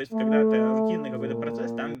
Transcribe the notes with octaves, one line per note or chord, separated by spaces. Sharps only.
A3
A#2